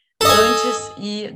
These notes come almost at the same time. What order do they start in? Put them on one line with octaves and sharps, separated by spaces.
A4 D#5 G#5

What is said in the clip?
antes e